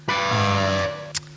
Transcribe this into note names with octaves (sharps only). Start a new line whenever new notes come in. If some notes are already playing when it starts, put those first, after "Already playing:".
B4 D5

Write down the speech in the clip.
uh,